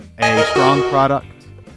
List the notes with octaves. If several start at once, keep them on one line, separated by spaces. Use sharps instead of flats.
D#5 G#5
A#4 D#5
F#4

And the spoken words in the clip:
a strong product,